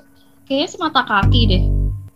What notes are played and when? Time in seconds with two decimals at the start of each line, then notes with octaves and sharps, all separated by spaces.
1.23 G1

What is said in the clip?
kayaknya semata kaki deh